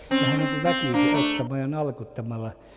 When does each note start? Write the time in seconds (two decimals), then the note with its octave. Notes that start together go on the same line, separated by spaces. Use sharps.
0.11 C4 C#4
0.39 C4
0.65 C4
0.94 A#3 D4
1.14 A3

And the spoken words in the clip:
vähän niin kuin väkisi ottamaan ja nalkuttamalla